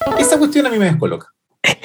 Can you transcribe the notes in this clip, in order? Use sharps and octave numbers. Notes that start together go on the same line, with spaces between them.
E5
C#4
A4
E5
B4